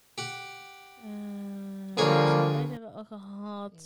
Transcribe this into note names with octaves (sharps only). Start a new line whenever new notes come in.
G4 F#5
D3 F3 G3 A#3 G#4 C#5